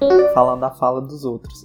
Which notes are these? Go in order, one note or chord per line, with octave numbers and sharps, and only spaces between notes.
C#4
F#4
D5